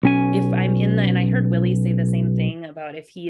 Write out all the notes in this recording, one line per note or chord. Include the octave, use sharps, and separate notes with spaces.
B1 C#4 G#5